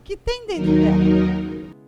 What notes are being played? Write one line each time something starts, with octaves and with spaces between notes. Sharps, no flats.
D#2 F#3 D#4 A#4